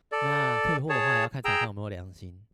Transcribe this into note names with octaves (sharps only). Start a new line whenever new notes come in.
A4 D5
G#4 C#5 A5
G#4 G5 A#5 E6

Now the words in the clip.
那退货的话，还要看厂商有没有良心。